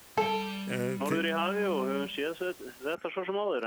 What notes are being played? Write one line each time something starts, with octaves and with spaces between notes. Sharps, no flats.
G3 A4 D5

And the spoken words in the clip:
Uh, Norður í hafi og höfum séð þetta svo sem áður.